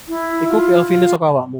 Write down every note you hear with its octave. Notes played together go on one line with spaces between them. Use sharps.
E4
F4
F4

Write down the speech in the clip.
iku POV-ne saka awakmu.